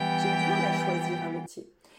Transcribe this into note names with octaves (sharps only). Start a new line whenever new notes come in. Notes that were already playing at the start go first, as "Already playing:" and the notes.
Already playing: E3 G3 B3 G5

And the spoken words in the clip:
J'ai eu du mal à choisir un métier.